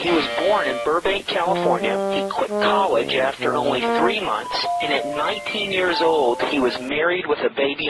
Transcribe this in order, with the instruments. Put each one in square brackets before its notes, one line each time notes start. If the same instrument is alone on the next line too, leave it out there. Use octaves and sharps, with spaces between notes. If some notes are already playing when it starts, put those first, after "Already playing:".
[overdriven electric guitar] D5 F5
[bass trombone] F3
G3
G#3
C#2
B2
A#3
[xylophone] B5
F5
C#7
D5
C6
C7
D7
D7
A5
C5
D#5
D#5